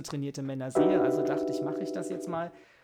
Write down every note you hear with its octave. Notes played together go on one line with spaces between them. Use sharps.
D4 D#4 F#4 G4 B4 E5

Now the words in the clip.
trainierte Männer sehe. Also dachte ich, mache ich das jetzt mal,